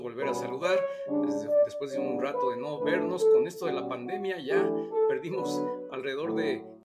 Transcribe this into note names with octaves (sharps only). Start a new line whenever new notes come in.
B2 G3 C#4 B4
C#5
C#3 G3 D4
D5
C#3 G3 B3 D4 C#5
B4
A2 E3 A3 D4 B4
A4
B2 G3 C#4 F#4
F#4
E3 A3 D4 G4
A4
D3 F#3 B3 D4 B4
A2 F#3 A3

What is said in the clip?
volver a saludar desde, después de un rato de no vernos. Con esto de la pandemia ya perdimos alrededor de